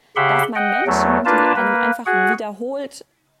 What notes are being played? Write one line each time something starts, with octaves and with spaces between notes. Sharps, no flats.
C#3 G4 E5 F#5 B5 C6
D#5 F#5 G5
E2 F#3 A3
A#3 D4 F4 B4 A5
A#3 B4
F#4 G#4 F#5